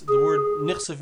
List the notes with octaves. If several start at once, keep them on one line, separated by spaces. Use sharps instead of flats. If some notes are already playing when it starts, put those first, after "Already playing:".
G#4